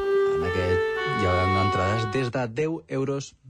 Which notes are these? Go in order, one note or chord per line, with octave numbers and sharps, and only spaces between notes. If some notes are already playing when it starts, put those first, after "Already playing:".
Already playing: G4
A4
F#4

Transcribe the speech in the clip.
En aquest hi haurà entrades des de 10 euros